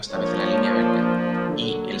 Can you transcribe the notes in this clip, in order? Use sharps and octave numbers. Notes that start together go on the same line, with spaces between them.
F3 A#3 D4 C#5
D3 F#3 A#3